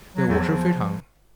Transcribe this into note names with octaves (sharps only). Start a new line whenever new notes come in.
F#3
E2
F3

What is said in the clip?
对我是非常